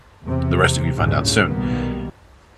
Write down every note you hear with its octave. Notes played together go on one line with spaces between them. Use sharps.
E2 C3
A1 D2 G2 A#2 C#3
B1 B2 D#3 G3 A#3 B3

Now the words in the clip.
the rest of you find out soon.